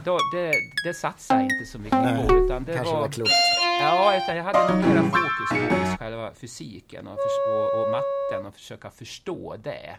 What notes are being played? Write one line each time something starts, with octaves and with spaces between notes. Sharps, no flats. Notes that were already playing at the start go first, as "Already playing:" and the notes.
C#6
C#7
G#6
C4
A#6
C4
F#4
F5 F6
F4
G5
D5 D#5 F5 C6 D6 D#6
F#3 D#4
A2 C#3 E3 F#3 G3
C6 C#6 E6 G6 A6 D7
B1 G#2 G#4 C#7
F#2 F#3
C#5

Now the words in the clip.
då, det, det satsade jag inte så mycket Nej, på. Utan det kanske var, var klokt. Ja, utan jag hade nog mera fokus på just själva fysiken och, och, och matten och försöka förstå det.